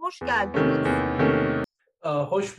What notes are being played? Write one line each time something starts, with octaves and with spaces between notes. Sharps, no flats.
E2
C3 D#3 A3 C#4
E2
C3 D#3 A3 C#4